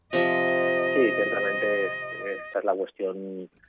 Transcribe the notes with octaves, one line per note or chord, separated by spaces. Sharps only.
C3 F3 D#5 E5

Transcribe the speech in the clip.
Sí, ciertamente esta es la cuestión